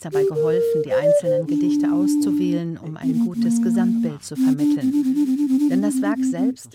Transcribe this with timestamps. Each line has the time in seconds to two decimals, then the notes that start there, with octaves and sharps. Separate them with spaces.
0.13 G4
0.35 A#4
0.90 C5
1.02 D5
1.24 C5
1.47 D4
3.03 C4
3.13 A#3
3.35 A#3
4.37 C4
4.59 D4
4.81 C4
4.92 D4
5.04 C4
5.15 D4
5.26 C4
5.37 D4
5.48 C4
5.59 D4
5.70 C4
5.81 D4
5.93 C4
6.04 D4
6.15 C4
6.37 C4